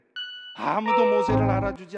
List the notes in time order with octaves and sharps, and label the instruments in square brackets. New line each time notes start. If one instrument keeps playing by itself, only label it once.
[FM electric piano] F#6
[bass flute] B4 [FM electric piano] A#5 D6 E6
[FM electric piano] A1 [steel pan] C4 [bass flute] D#4